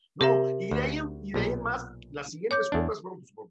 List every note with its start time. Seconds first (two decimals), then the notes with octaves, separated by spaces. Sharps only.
0.21 C3 G4 A#4 E5
0.71 D2
1.34 B1 A#2
2.51 C#5 D6 G6
2.72 E2 D4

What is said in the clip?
No, y de ahí, y de ahí en más, las siguientes juntas fueron, pues, por,